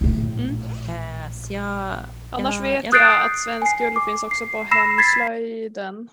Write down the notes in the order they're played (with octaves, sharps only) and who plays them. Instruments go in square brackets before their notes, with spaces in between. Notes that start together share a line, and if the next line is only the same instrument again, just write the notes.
[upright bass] A#1 A2
[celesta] D#6 F#6 G6 A6 C7 D7
G#5 C7
D6
C7
B5 E6 A#6 C7 E7
B5 G#6 A6 B6 C7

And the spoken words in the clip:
Mm. Eh, så jag, Annars Ja, vet jag- jag att svensk ull finns också på hemslöjden.